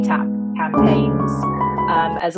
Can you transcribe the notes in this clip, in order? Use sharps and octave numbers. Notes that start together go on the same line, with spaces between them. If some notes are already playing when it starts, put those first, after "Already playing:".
Already playing: G#2 G#3 B3
D2 C#3 G#3 D4 D6
C#6
C#6
B5
B5
G#5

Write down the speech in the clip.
Tab campaigns um, as